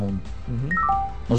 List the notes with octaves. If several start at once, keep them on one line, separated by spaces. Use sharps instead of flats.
A#6
E6
D6
G5